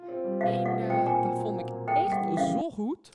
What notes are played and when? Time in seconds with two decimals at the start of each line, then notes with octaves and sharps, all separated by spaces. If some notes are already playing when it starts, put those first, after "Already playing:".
Already playing: F4
0.08 C4
0.24 G3
0.41 B2 F5
0.57 F4
0.66 F#5
0.74 C4
0.89 A#2 G5
1.06 A#3 G#5
1.22 F#3
1.39 A#2
1.55 A#2
1.71 A#3
1.88 A#3 G5
2.04 G3
2.12 F#5
2.21 E3
2.37 C#3 F5